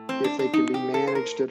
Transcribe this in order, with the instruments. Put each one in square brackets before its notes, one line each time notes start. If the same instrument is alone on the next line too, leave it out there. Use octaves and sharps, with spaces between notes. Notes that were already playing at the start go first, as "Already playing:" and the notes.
Already playing: [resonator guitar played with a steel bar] A2 A3
C4
D4
D4
D#4
G4
A4
C5
A#4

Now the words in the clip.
if they can be managed at